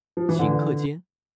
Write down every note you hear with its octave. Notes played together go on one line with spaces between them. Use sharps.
F3
E3
D3